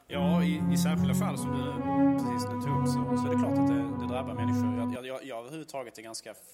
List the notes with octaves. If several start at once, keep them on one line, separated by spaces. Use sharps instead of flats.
F2 C#3 F3
F#2 C#3 F3
F#2 C#3 F#3
F#2 C#3 B3
F2 C#3 C#4
G#2 B3
F#2 C#3 B3
G#2 B3
F#2 C#3 C#4
F#2 C#3 B3
G#2 B3